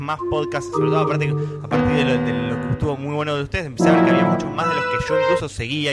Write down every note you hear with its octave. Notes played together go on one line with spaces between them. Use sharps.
F4
D#3 D#4 G4 G#4
D3
D#2 B3
A#2 D#3 F3 F#3 E4
B4 E6
A#4 C5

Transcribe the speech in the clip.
más podcasts, sobre todo aparte a partir de lo, de lo que estuvo muy bueno de ustedes, empecé a ver que había muchos más de los que yo incluso seguía